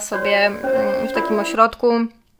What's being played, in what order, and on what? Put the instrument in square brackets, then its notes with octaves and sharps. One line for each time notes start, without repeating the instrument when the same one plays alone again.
[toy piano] F#4 C#5 D5
[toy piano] C#4 C#5 [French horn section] C5
[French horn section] E4 [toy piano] F4 A#4 D5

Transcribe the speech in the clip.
sobie mm, w takim ośrodku.